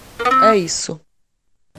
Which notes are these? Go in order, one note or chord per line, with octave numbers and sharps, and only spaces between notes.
A#3
B3
C4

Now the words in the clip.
É isso.